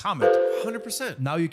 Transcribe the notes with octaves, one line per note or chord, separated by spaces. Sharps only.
F4 G4 A4 B4 C5 F5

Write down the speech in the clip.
hum it. hundred percent. Now you